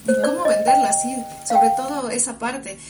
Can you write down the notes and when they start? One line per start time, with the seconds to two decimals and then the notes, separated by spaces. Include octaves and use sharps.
0.08 C5
0.24 D5
0.45 D#5
0.68 G5
1.50 F5
1.55 G5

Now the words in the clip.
Y ¿no? cómo venderlas, sí, sobre todo esa parte.